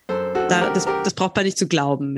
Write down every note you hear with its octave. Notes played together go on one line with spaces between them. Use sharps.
F#2 A4 C5
F#4 A4
D#3 F#3 A3
G4 A#4
G4 A#4